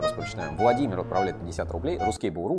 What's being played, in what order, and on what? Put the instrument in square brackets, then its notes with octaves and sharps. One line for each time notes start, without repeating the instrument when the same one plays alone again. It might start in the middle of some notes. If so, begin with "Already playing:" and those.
[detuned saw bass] A#2 [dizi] D#5
[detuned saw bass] G#2 [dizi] F5
[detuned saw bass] A2
[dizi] G#5
[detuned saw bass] A2 [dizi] F#5
[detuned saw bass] A#2
[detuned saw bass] A2 [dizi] F#5
[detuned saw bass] A2
E2
E2
[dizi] F#5